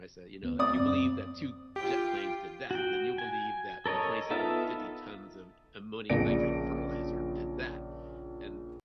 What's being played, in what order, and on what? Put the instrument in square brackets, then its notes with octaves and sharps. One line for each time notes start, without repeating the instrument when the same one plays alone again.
[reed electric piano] D2 B3
[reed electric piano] C4 [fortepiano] D5 D#6
[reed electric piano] F#2 C4
[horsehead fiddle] F4 G5 [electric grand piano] G4
[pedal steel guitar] F#4 G5
G#5
A4 A#4 C#5 D#5
B3 D#4 F4 A4 E5
[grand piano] A#1 C#3 A#3 D5 A#6 D7